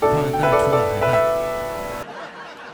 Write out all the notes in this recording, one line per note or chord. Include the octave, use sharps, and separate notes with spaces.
B2 A3 D4 A4 D5
G5
B4 E5
A4 D5
A4
A4 D5
B4 E5
E5